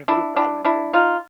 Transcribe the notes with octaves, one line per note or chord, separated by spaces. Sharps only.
D4 E4
D4 E4
D4 E4
D#4 F4